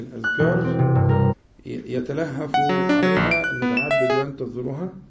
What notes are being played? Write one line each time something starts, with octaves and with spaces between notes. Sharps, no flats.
F#6
E1
C4
C3
G2
A#4
F#5
F#3
D4
F#3
A#1
D7
F#6
B3
E7
E5
G#4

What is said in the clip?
الأذكار يتلهف عليها المتعبد وينتظرها